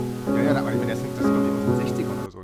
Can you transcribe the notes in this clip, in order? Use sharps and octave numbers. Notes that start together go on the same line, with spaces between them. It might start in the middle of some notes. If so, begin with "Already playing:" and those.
Already playing: B2 G#3
G#3 C#4
B2
G#3 C#4
B2